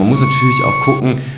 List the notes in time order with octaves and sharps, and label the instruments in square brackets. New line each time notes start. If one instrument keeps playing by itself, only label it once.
[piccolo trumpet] C#6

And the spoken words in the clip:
Man muss natürlich auch gucken,